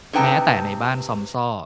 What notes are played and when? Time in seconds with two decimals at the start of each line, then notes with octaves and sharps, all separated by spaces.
0.13 C3 D#4 B4 G5 A5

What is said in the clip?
แม้แต่ในบ้านซอมซ่อ